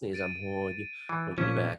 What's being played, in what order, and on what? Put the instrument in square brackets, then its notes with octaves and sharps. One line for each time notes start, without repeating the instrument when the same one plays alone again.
[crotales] A6 D7 D#7
[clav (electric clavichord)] E3
[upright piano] A#2 C#6 [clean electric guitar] F3 [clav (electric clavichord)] C#4 [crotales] D6 G#6 B6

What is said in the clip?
nézem, hogy, hogy mivel